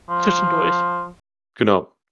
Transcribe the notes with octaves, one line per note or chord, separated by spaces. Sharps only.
F3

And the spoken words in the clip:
zwischendurch. Genau.